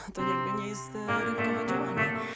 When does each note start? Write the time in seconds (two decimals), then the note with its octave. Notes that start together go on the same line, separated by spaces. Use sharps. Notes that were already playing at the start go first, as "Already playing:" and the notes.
0.18 C3 C4
1.08 A#2 A#3
1.38 A#2 A3
1.67 C3 F#3
1.97 A#2 A3